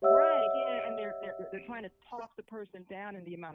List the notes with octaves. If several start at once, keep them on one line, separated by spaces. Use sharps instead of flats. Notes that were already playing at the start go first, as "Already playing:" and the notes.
G4 C#5 D#5 E5 F#5 E6